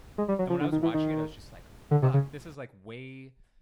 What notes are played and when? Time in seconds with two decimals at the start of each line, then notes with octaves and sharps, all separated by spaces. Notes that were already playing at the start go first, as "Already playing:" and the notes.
0.18 G#3
0.28 G3
0.39 F#3
0.50 F3
0.61 D3
0.72 D#3
0.83 E3
0.94 D#3
1.91 D3
2.02 C3
2.14 C#3